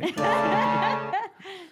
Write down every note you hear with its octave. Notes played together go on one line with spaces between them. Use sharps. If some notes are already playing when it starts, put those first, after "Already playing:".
C#3 A3 D5 A5